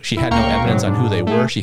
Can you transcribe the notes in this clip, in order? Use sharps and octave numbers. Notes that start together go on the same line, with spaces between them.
E4
C#2 A#3 F5 G5 A#5 C#6
G#2 C3 F#3
G#2 D4
A3 G#4